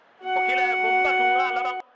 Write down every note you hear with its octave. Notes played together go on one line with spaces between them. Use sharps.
F#4 F#5